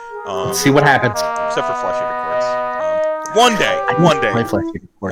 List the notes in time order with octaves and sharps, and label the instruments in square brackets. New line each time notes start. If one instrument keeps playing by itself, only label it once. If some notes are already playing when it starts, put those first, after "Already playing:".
Already playing: [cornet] A#4
[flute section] G#4
[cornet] B3 [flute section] G4
[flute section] G#4
[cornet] G#3
[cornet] A#3 [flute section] D#5
[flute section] D#5
[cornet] B3 [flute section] E5
[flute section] D#5
[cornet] D#4
[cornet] G4 [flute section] C#5
[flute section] B4
A#4
D#4
E4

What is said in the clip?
Um, Let's see what happens. except for flesh eater courts. Um, one day, one day. My flesh eater courts.